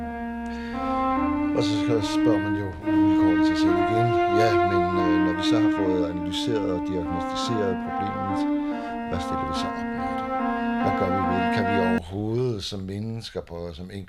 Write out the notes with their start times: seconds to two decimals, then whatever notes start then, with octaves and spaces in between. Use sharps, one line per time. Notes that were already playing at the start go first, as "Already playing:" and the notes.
Already playing: A#3
0.73 C4
1.15 D4
1.99 D#4
2.83 D#4
3.67 F4
4.93 D#4
5.35 D#4
5.77 D4
7.03 C4
7.45 A#3
7.87 C4
8.29 D4
8.71 A#3
9.13 C4
9.55 A#3
9.97 C4
10.39 A#3
10.81 C4
11.23 A#3
11.65 A#3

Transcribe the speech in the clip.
Og så spørger man jo uvilkårligt sig selv igen, ja, men øh, når vi så har fået analyseret og diagnostiseret problemet, hvad stiller vi så op med det? Hvad gør vi ved det? Kan vi overhovedet som mennesker, på, som